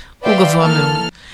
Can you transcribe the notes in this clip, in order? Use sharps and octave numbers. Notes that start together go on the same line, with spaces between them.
B4 D5 E5 F5 G5 C6
E3 A#3 A4 F6